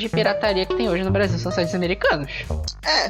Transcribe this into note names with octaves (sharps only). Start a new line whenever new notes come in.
E3
D5
A5
F#4
G2
A#2
D#5
D#2